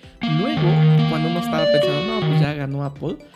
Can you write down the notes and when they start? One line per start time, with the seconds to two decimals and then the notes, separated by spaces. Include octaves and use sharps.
0.23 A#3
0.57 D#3
0.99 A#3
1.58 D5
1.83 F#4
2.22 D#3